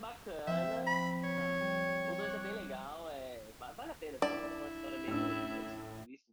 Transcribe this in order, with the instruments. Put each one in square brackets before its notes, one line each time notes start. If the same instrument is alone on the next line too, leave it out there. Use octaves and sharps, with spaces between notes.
[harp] F3 C4 [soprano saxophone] E5
[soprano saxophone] B5
C#5
[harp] G3
D6 F#6
[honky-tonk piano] D4 [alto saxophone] E4 [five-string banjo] D5
[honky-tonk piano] A2 E6 [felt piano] C#4 D4